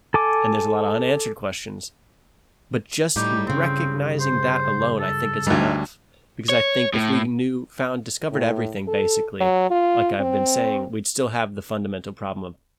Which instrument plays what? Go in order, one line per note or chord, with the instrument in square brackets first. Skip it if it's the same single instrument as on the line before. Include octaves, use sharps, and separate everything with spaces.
[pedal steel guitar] A4 G#5 D6
[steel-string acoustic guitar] A2 G3 D#4 [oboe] G4
[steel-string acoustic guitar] G2 C#3 [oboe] C4
[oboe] C5
A4
[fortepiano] D2 G2 [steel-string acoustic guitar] D#4
[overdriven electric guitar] C#5
A2
[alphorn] A2
A4
F#3
F4
C4